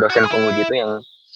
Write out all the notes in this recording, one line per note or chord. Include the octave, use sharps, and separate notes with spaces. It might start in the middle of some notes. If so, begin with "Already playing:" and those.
F#4
C#5
G#4
E4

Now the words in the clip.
dosen penguji itu yang